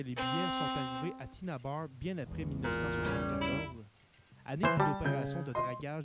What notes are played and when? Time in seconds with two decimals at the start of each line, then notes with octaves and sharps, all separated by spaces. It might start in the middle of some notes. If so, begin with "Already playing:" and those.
0.17 C4
2.25 A1 E2 G#2
2.64 A#2
3.03 C#3 G3 C#4
3.41 E4
4.63 E3 C5
4.80 G3 A5
5.05 C#3 G6
5.55 D#5 C6